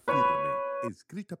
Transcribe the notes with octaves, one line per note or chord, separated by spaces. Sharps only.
B4 C#5 B5